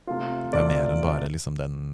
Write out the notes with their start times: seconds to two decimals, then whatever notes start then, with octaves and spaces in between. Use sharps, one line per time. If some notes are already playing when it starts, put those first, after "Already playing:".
0.07 C3 A3 F4
0.52 C3 A3 F4 D5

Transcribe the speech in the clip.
det er mer enn bare liksom den,